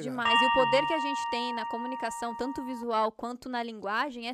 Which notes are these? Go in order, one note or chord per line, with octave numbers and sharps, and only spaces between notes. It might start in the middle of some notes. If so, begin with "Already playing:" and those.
A#5 D6 A#6 F7